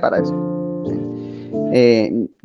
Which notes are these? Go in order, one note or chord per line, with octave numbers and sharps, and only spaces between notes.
D3 F3 C4 F4 A4
A#2 G3 D4 F4 A4
D3 A3 E4 A4